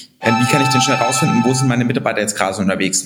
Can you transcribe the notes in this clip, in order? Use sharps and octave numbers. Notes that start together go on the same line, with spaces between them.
G5 A5 E6